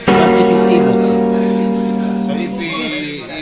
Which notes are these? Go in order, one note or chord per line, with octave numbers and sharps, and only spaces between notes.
G3 A#3 C#4 F#4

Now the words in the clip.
matzi if he's able to. So if he...